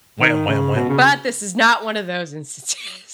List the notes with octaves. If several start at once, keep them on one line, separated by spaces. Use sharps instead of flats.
D#3
C#3
B2
C#3